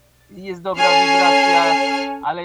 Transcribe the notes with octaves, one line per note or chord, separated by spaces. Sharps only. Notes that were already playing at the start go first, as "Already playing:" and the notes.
C#4 A4 C#5 G#5 F6 C7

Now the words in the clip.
jest dobra wibracja, ale